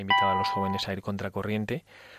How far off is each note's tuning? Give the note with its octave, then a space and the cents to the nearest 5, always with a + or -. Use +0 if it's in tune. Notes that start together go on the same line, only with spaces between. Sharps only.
G5 +0 B5 +0